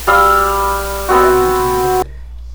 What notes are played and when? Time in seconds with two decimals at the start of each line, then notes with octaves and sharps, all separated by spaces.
0.07 G3 F5 E6
1.08 B3 C4 F#4